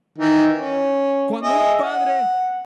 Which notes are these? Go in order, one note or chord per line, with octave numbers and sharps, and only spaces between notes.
D#3 E3 D#4
C#4
E4 G#4 D#5
F#5